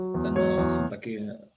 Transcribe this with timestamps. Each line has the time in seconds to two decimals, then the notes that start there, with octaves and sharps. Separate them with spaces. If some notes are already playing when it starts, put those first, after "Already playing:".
Already playing: F#3
0.14 E2
0.36 F#3 C#5
0.58 E2